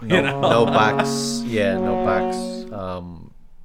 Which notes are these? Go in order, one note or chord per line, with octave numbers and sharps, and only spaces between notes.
C#3 C#4
A#3
A#3
F#3